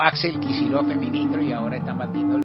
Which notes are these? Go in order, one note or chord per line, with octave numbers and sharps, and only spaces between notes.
D3
G#2 D4
C#4
G#2 D4
C#4
G#2 D4
C#4
G#2 B3
D4
D3 C#4
D4
D3 B3
A3
G#2 D3
F3
G#2 F#3
F3
G#2 D4